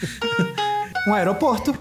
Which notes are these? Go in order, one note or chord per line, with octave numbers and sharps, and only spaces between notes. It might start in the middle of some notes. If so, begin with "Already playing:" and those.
A#4
G#4
F#5